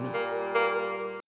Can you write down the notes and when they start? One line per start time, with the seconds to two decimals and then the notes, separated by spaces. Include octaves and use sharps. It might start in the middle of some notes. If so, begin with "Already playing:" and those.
Already playing: A#2 G3
0.14 A#3
0.55 A#3